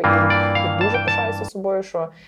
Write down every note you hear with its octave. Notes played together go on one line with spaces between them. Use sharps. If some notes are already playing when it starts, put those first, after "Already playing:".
G2 E3 A#3 F4
D5
F5
A5
G5
A5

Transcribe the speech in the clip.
І я дуже пишаюся собою, що